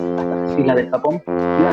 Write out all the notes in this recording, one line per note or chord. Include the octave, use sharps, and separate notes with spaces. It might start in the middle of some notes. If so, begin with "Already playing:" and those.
Already playing: F2
F2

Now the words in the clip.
hasta las islas de Japón iban